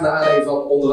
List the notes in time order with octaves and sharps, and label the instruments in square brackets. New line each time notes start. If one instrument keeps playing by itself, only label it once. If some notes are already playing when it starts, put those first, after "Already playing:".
[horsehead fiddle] D#5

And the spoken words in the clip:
naar aanleiding van onder